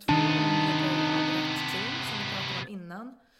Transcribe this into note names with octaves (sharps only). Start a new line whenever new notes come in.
C3 D#3 B3 D4 D#4 A5